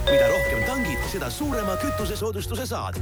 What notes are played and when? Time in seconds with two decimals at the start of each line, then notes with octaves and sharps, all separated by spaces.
0.07 C#5 B5
1.51 D#5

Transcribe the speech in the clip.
mida rohkem tangid, seda suurema kütusesoodustuse saad.